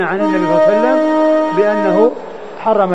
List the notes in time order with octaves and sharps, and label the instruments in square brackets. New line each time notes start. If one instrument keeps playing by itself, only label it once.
[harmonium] D#4 D#5